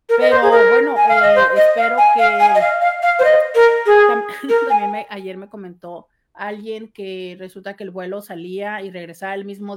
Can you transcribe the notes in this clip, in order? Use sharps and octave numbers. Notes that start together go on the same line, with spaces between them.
A#4
D#5
C5
G#4
A#4
G#5
F5
D#5
C5
D#5
F5
G#5
F5
G#5
D#5
F5
F5
F5
C5
D#5
A#4
G#4
A#4
G#5